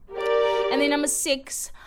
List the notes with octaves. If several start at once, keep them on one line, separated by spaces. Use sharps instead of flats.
G4 A#4 D5